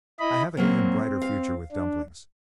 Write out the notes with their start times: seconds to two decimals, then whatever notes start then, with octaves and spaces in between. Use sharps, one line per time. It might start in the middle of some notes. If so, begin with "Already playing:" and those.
0.20 E4 D#5 B5
0.57 A#2 F#3 A#3 C4
1.22 F5
1.72 D4